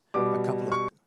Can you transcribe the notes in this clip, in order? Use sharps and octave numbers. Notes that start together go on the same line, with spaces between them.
B2 G3 D6
C#6